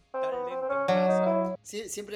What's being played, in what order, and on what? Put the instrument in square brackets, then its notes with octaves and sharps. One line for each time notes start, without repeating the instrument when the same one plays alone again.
[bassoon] C4
B3
C4
C4
C#4
[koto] F#3 [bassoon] D4
[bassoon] D#4
E4